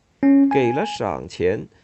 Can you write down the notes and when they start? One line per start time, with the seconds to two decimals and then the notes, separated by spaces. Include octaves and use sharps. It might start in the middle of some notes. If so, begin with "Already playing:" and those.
0.23 C#4
0.51 G#5